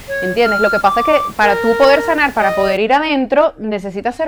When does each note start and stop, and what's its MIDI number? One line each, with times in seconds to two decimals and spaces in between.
0.08 0.33 73
0.45 0.80 89
0.84 1.27 86
1.42 2.13 70
2.38 2.70 75